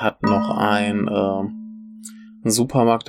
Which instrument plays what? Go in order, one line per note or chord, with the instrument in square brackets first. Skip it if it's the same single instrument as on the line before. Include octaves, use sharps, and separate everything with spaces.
[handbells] A3 B5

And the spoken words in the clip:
hat noch ein äh, ein Supermarkt,